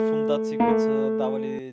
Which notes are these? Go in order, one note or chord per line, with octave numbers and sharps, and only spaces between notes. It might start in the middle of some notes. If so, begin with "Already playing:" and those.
Already playing: A3
A#3
A3